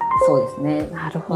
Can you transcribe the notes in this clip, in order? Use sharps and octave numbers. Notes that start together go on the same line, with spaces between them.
A#5
C6
C5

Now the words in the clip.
そうですね。なるほど。